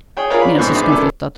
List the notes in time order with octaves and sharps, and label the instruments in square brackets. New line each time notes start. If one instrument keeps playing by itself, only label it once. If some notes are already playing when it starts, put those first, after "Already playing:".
[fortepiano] G#4 C#5 G5
F4 G#4 A#4 B4 C#5 D5
B5
G#2 B2 D3 B3 C4
E2 D5 B5 D6
D#3 C#4 A4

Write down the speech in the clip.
mina syskon flyttat.